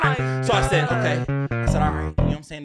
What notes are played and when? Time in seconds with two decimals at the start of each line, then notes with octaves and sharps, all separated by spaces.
0.04 D3
0.19 C3
0.53 C3
0.72 D3
0.90 B2
1.28 C#3
1.51 A#2
1.67 F#1
1.86 D#2
2.18 E1